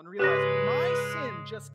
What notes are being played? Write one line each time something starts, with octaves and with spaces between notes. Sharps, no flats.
G#2 C#3 G#3 G4 B4 D#6 F#6 A#6